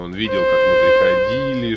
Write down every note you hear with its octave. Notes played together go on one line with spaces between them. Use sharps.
C5